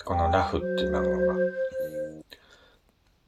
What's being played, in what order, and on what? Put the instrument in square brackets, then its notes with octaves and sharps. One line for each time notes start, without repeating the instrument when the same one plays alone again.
[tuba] G3 [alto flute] G5
[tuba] F#3 [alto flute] C5
[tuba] D#2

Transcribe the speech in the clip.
このラフっていう漫画が。